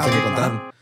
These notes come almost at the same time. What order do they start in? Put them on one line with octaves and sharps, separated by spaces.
C4 D5 G#4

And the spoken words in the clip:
Ah, se lo ok, encontraron. ajá.